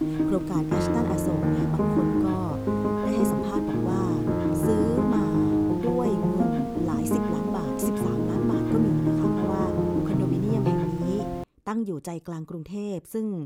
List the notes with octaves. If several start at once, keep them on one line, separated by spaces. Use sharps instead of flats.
D#3
D#4
D#3
D#3
F2
D#3
F2
D#3
D#2
D#3
G#3
D#3
G#2
G#2
C4
G#3
G#3
C4
G#3
G#3
D#4
A#2
A#2
D#4
F2
D#3
F2
D#3
G#3
D#3
G#2
G#2
F3
F3
G#3
F3
A#3
A#3
G#2
A#3
G#3
C4
G#3
C4
G#3
A#2
D#4
A#2
D#4
D#2
D#2
D#4
G#3
F2
F2
F3
D#3
C3
D#3
C3
F3
F3
C4
F4